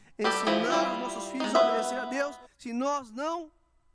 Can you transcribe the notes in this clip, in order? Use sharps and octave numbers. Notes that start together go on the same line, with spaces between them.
G3 G4 A4 D5
E3 F3 E4
G3 E4 F4
G#3 D#4
B3 E5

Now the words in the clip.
ensinar os nossos filhos a obedecer a Deus se nós não